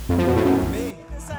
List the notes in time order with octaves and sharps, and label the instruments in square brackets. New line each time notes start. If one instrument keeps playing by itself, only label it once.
[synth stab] F2
F3
B2
A2
F#2